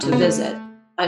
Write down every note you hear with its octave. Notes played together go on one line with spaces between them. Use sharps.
C#3
B3
A3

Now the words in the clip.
to visit. Uh,